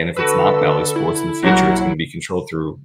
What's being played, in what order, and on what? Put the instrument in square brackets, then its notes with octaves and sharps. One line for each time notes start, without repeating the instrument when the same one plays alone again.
[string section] D3 A4 [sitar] F#4 B4 [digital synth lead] E6
[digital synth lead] E4
[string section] A#1 F#5 [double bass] F#3 [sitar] G3 F#4 A#4